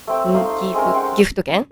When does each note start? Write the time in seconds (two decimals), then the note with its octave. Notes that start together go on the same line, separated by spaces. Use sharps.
0.07 A3 C4 G5
0.34 A3 D#4 F4 C6
0.74 G#3 C4 C#4 A#4
0.94 F#5 G5